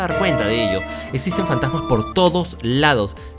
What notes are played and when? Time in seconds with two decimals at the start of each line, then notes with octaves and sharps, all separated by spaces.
0.10 D#3 D#4 A#4 E5
0.49 D#4
0.88 D#2
1.31 D#4 E4 D6